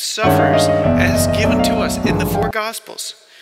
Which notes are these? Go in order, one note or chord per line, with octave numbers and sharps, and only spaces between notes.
G2 D#3 G#3 C#4 E5 F#5
D#5 F5
D#5 F5
D#5
F#1 E2 B2 D5 E5
D#5
D#5
B1 B2 F#3 A3 D4 D5 E5
D#5 F5
A1 G2 D3 F3 G#3
F5 G5